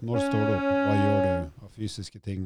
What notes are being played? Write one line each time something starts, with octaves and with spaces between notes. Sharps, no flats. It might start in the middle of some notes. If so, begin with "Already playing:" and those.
C#4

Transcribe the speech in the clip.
Når står du opp? Hva gjør du av fysiske ting?